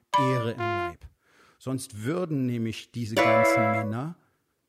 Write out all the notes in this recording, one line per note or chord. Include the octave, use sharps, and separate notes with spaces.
D5 B5
F4
E4 B4 C#5 D5 F5